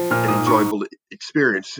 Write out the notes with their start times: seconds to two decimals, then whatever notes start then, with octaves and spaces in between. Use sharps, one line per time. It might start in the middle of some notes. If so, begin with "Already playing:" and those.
Already playing: F3
0.11 A#2 F6
0.28 G#2 D#6
0.47 G#2 C#6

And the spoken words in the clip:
an enjoyable experience.